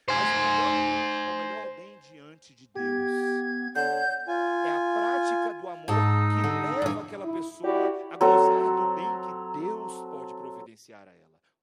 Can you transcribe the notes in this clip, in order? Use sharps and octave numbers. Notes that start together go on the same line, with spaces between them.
C5 G#5
B3 G4 G#6
D3 C#5 F#5 G6
F4 G#5
G#2 D#4 A5 D#6 E6
D3
G2 E3
E4
E4 F#4 G4 D5
F#3 C4 A4 A#5